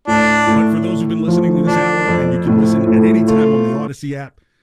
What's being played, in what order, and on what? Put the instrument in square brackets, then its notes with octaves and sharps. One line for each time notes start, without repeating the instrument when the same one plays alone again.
[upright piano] A2 [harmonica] D4
[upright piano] A2
A3
F3
[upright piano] F3 [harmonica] D4
[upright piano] F2
A2
A2
[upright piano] A3 [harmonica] F4